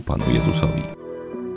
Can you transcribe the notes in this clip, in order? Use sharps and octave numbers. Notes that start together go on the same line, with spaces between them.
D#3 E3 G3 E4 D5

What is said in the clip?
Panu Jezusowi.